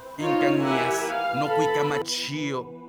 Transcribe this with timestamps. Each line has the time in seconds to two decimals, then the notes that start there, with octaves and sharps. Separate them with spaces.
0.20 D#4 F4 C#5 F5
0.59 E4 G4 A#4 E5 F#5 G#5
1.12 F5
1.45 A4 B5